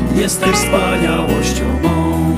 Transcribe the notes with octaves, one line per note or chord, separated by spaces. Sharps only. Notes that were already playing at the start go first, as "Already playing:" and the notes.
Already playing: E3 G#3 B3
F#4
G#4
E3 B3 A#4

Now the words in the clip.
Jesteś wspaniałością mą.